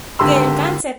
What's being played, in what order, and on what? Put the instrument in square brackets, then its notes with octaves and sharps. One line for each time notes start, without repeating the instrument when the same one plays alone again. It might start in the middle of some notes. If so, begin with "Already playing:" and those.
[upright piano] G#1 D3 G4 C6 E6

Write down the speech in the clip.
que el cáncer,